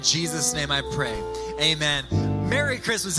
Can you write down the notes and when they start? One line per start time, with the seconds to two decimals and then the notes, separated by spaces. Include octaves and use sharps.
0.23 B3
0.81 A4
2.11 G#1 D3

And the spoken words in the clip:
Jesus' name I pray. Amen. Merry Christmas,